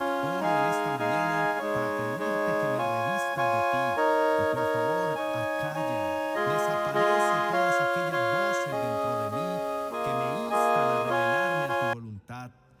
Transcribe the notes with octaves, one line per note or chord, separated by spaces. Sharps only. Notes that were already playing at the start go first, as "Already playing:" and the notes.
Already playing: C#4 F4 C#5
G#3 D#4 G#4 F5 G#5
G#3 D#4 G#4 F5 G#5
G#3 D#4 C#5
G#3 D#4 C#5
F4 C#5 G#5
F4 C#5 G#5
D#4 A#4 C#5
D#4 A#4 C#5
D#4 C#5 G#5
D#4 C#5 G#5
G#3 F4 G#4 D#5
G#3 F4 G#4 D#5
F4 C#5 F5
F4 C#5 F5
C#4 G#4 D#5
C#4 G#4 D#5
A#3 F4 G#4 D#5 G#5
A#3 F4 G#4 D#5 G#5
F4 C#5 G#5
F4 C#5 G#5